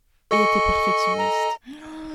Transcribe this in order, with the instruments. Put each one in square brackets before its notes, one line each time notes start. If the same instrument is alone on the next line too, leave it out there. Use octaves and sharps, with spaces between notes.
[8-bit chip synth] A4 D#5 G#5 [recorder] C#6
[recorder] A#5